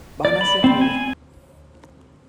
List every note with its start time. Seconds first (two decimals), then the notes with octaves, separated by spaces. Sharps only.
0.25 D5
0.41 B5
0.64 C4
0.81 G#5